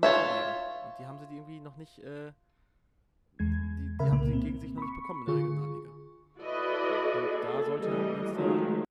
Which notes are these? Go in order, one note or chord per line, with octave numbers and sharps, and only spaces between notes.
F4 C#5 E5
E2 G#3 G#6
C#3 A#4 E5 B5
C2 A#2 A#3
C4
B5 C#6
D3 F4 G#4 C#6
E4 F#4 A4 B4 D5 D#5
A#3 G#4 A4
E3 G3 A3 A4 D#5
D#3 F3 F#3 G#3 A3 G#4